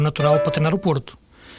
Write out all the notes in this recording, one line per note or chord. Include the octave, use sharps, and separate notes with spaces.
B2 D5
E4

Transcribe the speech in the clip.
natural para treinar o Porto.